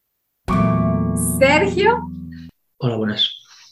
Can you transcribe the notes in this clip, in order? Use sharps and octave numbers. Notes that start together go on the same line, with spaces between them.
E2 A#2 F#3 A3 C#6 D6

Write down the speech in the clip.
Sergio. Hola, buenas.